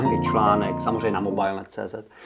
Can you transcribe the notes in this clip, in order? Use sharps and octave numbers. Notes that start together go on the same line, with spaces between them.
F2 D3 F3 A#3 A#5
C6
D#5
G3 D4